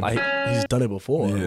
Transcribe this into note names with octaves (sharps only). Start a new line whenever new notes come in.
C#4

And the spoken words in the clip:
like he's done it before, Yeah.